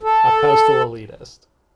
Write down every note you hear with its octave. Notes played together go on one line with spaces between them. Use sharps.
A4